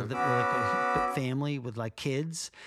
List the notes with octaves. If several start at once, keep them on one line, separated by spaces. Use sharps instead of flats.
B3 C#4 F#4 B5 D6 E6